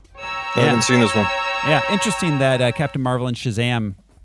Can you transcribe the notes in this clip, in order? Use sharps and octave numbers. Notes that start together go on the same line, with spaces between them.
C#5 G5 A#5 E6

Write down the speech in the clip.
I Yeah. haven't seen this one. Yeah, interesting that uh, Captain Marvel and Shazam